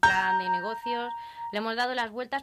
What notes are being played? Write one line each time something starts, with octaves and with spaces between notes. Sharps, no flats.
A#5 G6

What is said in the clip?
plan de negocios. Le hemos dado las vueltas,